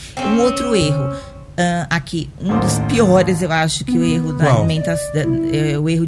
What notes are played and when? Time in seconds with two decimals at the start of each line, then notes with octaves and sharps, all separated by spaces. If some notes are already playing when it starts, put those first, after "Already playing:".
0.17 C4 C#4
2.49 A1 D#2 A#4 C5 D6
3.88 B3
4.56 D#5
4.76 D5
5.23 E4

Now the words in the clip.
Um outro erro. Uh, aqui, um dos piores, eu acho que o erro da alimentação, é, o erro